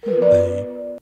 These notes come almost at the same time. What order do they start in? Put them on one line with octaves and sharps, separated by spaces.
A#4 B4 F4 B3 D5